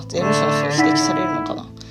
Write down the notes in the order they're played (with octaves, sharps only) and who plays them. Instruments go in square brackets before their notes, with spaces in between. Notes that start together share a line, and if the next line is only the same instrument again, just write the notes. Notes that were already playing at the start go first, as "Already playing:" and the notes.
[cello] D3 [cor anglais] A3
[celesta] D#4 F#5 B6 [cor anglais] E4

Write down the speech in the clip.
税務署の人に指摘されるのかな。